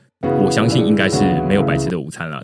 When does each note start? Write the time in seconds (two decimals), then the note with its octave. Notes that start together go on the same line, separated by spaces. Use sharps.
0.23 C#3 E3 B3 F#4
0.68 A2 E3 G#3 D4
1.12 D2 C#3 F#3 B3 F#4
1.56 C#2 C#3 E3 A3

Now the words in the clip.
我相信应该是没有白吃的午餐了。